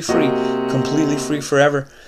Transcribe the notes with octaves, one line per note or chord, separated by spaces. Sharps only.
C3 A#3 F#4 D#5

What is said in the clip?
free, completely free forever,